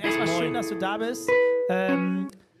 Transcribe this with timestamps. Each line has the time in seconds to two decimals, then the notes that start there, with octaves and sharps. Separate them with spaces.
0.04 E4 G#4 A4
1.28 B4
1.89 C#4